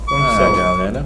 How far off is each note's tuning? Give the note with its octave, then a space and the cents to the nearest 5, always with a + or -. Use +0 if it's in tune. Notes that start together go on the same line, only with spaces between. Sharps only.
C#6 +40